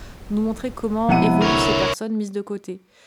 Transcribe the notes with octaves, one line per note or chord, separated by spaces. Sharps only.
C3 F3 G#3 B3 E4 F#5 D#7
C2 D3 A#4 C#5